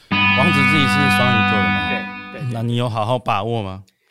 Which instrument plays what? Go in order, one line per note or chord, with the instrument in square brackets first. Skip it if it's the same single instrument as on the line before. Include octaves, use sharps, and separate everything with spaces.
[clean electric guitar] G2 [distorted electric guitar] B3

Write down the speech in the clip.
王子自己是双鱼座的嘛？对对。那你有好好把握吗？